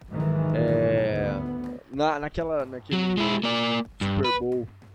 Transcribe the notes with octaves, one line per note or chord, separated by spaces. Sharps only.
B1 G#2 D#3 E3 G#3
D2 B3
F#3
G#3 E4
A#3 D5
G2
B4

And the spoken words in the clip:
É, na, naquela, naquele Super Bowl,